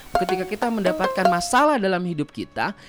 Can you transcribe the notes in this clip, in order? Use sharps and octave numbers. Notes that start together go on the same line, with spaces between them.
F5
F#3
A#5
D#4
C5
F5